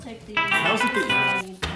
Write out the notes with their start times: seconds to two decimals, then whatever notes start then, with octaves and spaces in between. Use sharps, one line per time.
0.37 E4
0.51 E3 A3 C4 G4
0.62 G4
0.66 A4
0.81 B4
0.95 C5
1.09 C3 G3 B3 B4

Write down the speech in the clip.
Take these. How's it this that is what I need.